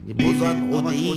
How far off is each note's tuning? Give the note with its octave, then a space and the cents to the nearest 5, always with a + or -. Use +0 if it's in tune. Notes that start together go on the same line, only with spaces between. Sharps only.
B3 +30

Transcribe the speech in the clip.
değil, Bozan değil. o değil.